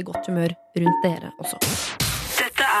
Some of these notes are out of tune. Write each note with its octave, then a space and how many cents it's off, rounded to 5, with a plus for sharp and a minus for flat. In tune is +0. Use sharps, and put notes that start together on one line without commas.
E5 +40
D#4 +40
F5 +30